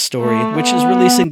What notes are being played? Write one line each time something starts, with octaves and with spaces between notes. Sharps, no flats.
A3
B3